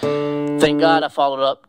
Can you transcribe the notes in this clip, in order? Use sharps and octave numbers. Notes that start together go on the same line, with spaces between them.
D3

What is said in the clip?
Thank God I followed up.